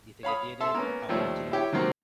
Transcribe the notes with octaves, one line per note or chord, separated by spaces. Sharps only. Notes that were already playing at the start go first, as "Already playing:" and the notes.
C#5 F5 B5 D#6
A4 E5 A5 C6
A#3 B3 C#4
D#2 F3 G3 A3 C#5
E4 G4 C#5
C3 D#3 F#3 A#3 C4